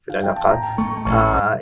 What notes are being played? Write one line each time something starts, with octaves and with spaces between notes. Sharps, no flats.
F5
G5
A5
A2 G5 A#5
A3 A5 C#6
A1 A5 C#6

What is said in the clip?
في العلاقات. آه،